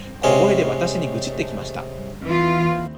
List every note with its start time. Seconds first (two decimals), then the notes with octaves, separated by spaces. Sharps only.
0.24 C3 G#3 C#4
2.24 E3 F4